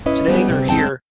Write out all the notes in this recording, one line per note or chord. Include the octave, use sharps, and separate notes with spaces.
G#2 C#4 E4 B4 D#5
G3 B3 D4 G#4
C3 C4
G2 G#3 C4 G5 A5